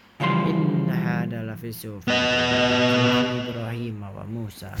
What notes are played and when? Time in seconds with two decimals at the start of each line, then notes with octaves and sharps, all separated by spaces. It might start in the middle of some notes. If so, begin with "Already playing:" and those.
0.20 C#3 E3 F3 G3 C6
2.08 B3 D#5